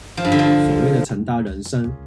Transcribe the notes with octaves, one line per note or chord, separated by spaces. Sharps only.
F3
G2
D3
F3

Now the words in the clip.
所谓的成大人生，